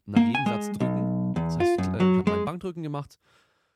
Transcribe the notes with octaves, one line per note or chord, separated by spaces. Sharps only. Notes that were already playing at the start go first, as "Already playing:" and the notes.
A#3
G#5
G#3
B1
E2
F4
F#2
F#3
G#3